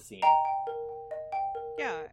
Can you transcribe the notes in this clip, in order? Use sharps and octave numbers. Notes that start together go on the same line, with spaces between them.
D#5 G5 A#5
G5
A#4
G5
D#5
G5
A#4
A#4